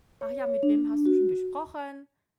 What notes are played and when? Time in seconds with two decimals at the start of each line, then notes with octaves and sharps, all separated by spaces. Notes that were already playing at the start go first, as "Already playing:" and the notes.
0.21 C#5
0.63 D4
1.06 F#4